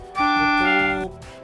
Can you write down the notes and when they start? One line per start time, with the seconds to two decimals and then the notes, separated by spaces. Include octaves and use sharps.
0.16 D4 G5 D6
0.65 F5